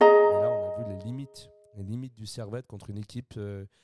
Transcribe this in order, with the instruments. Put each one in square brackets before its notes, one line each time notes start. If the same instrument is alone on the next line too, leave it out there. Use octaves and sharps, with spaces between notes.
[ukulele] G#4 D#5 A#5